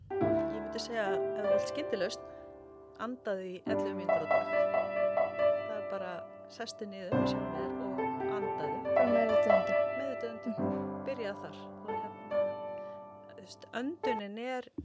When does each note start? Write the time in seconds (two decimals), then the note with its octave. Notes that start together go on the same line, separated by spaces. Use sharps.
0.10 G4
0.20 D2 D3 A3 E4
1.06 G4
1.44 D5
1.51 C5
3.66 G2 G3 D4
4.09 E5
4.31 E5
4.53 D5
4.74 E5
4.96 D5
5.17 E5
5.39 D5
7.12 D2 C3 G3 D4 C5
7.55 G4
7.98 A4
8.20 G4
8.42 A4
8.63 A4
8.85 D5
8.96 E5
9.07 D5
9.29 D5
9.50 E5
9.72 D5
10.57 G1 G2 G3 C4
11.88 A4
12.31 D5
14.03 A4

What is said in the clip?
ég myndi segja að ef þú vilt skyndilausn, andaðu í 11 mínútur á dag. Það er bara sestu niður með sjálfum þér og andaðu. Bara meðvituð öndun. Meðvitað öndun. Mhm. Byrjað þar og hérna, öndunin er